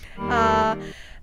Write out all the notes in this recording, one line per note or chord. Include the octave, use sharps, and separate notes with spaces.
E2 D#3 G3 A#3 A#4 B5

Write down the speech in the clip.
A